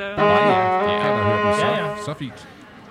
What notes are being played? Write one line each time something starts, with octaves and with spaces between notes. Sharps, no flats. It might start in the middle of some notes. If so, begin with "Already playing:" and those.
G#3
F#3
G#3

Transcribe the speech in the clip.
Der var ja, de. ja, der kan jeg da høre dem så, Ja, ja. så fint.